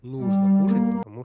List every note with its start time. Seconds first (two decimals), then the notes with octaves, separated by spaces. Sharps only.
0.20 G3
0.68 A#3